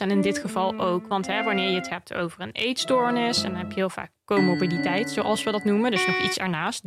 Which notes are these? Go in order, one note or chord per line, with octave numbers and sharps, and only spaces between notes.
D4
A3
C4 F5
D#3 F3 E5
F#2 G#3
D3 B6
C#4 D4
F#4 D7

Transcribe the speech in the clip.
En in dit geval ook. Want hè, wanneer je het hebt over een eetstoornis... en dan heb je heel vaak comorbiditeit, zoals we dat noemen. Dus nog iets ernaast.